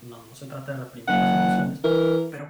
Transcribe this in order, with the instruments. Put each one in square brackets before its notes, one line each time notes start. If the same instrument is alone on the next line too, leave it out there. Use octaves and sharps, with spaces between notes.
[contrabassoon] F#1 [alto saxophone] F#5
[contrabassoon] E3 [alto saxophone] A#4